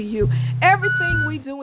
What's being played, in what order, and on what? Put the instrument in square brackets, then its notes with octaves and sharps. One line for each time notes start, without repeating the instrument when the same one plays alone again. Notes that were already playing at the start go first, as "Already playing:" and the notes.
[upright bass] B2 D#3
[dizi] F#6
[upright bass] A2 D#4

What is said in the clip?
you? Everything we do